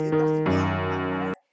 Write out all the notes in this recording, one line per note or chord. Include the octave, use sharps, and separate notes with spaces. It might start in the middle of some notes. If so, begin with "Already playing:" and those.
Already playing: D#3
D#3
F#2